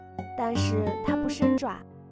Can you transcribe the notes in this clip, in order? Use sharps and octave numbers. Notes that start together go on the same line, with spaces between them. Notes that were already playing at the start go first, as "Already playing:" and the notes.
F#5
G2
A4
D4
C4